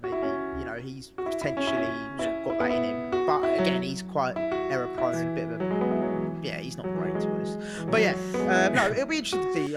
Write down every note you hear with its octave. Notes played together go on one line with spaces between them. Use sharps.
F#4
E4
C#4
F#4
E4
E4
C#4
E4
C#4
E4
E4
B3
E4
F#4
E4
F#3
E4
F#4
E4
E3
F#3
G#3
B3
E4
F#3
E3
E3
F#3
E3
F#3
G#3
E3
F#3
F#3
F#3
B3
G#3
E4
F#4